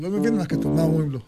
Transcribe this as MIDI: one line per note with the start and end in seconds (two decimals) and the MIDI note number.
0.16 0.40 50
0.50 0.61 33
0.64 1.01 38